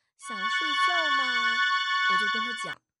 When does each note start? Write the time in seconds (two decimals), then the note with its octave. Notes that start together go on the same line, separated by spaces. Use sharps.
0.20 C#6 F#6 A6